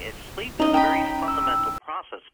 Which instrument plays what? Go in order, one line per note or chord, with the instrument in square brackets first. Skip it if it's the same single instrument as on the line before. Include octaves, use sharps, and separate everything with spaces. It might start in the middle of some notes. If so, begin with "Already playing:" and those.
[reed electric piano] C#4 D#4 [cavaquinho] D#5 A#5
[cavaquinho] G5 A#5 B5
[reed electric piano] E6